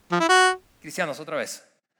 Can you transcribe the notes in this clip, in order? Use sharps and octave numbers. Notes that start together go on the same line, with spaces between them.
F3
E4
F#4